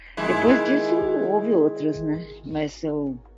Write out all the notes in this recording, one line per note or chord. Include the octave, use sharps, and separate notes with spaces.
D#3 G#3 E4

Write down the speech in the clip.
Depois disso houve outras, né? Mas, eu,